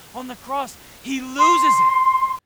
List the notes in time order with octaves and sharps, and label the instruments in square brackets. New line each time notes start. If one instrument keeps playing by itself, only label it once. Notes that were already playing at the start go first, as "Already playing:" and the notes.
[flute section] C6